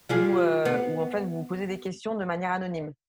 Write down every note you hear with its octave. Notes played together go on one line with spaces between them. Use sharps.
G3 F4 G#4
B3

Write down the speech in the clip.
ou euh, en fait vous vous posez des questions de manière anonyme